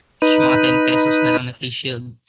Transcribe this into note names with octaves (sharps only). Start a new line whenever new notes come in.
D#4 B4